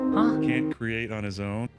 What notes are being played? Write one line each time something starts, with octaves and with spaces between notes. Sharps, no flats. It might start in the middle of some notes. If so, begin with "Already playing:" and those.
Already playing: C4 D#4
D#3
D#3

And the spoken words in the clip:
Huh? Can't create on his own.